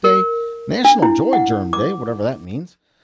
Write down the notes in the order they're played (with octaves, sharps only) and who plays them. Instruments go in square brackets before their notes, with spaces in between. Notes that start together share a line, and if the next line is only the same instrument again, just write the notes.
[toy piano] A#4
D4
E4
F#5
D6